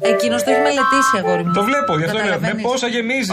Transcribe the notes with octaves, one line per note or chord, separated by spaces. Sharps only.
G4 D5 E5
D5
A4 D5 E5 F#5
C6 C#6 E6 G6
A4 G5
E6